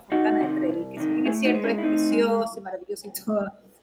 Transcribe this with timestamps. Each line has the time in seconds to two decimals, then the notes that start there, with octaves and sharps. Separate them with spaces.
0.12 C2 D#4 F#4
0.41 C3 D#3
0.69 C2
0.97 C3 D#3
1.25 A2 E4 G#4
1.45 D#4 F#4
1.54 G#3
1.64 C#4 E4
1.78 E4
1.83 A2 C4 D#4
2.11 G#3